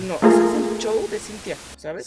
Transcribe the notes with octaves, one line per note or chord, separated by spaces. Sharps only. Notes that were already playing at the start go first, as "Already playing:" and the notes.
A3 A#3 F4 G#4 A#4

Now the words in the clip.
no, o sea, es el show de Cintia, ¿sabes?